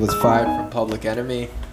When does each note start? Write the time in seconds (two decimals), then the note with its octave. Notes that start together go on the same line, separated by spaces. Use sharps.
0.08 G#3 E6
0.21 A#5
0.27 B3
0.33 G#5
0.46 D#4 G#5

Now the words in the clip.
was fired from Public Enemy.